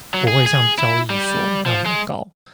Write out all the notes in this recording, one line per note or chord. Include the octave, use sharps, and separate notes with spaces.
F#3
G#4
G#4
E4
G3
F3
G#3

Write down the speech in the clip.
不会像交易所那么高。